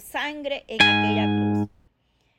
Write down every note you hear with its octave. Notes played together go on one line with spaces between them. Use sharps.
G#2 G#5